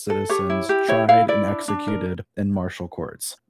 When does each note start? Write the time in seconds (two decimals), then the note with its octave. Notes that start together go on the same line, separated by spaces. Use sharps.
0.10 A4
0.30 G4 C#5
0.50 E4
0.69 G4
0.88 E4 C#5
1.09 E4 F5
1.28 E4 D5
1.48 D4
1.68 D4
1.88 A#4